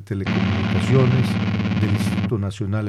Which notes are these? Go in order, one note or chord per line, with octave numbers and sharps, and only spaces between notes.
F#2 A2